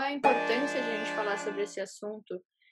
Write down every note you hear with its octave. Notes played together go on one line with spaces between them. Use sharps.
F3 G#3 D4 A#4 D#5 G#5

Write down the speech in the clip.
é a importância de a gente falar sobre esse assunto